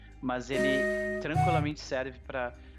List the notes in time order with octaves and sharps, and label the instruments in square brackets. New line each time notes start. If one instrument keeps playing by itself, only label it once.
[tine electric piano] G#3 F#4 [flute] D#5
[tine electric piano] F#2 B2 D#3 [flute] F#5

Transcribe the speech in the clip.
Mas ele tranquilamente serve para,